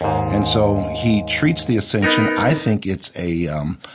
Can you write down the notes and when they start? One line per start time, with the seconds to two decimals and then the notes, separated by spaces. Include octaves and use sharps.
0.01 D#2 G#2
2.02 B3 D#4 A#4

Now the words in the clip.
And so he treats the ascension. I think it's a um,